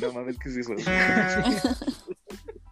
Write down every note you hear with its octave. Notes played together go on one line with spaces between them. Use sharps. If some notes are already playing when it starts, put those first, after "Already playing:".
F#3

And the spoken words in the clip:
No mames, ¿qué es eso?